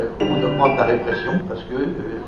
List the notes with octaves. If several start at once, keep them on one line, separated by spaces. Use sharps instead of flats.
D3 G3 F7
G4 D7 E7
G6 G#6